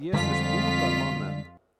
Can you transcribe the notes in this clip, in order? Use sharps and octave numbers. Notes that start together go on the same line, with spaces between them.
F2 D3 G3 G#3 F4 B6